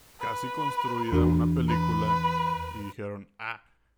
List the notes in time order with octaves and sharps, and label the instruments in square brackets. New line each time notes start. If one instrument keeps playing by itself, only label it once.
[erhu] B4
[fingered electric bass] E2 [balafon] D4 F#4
[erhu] B4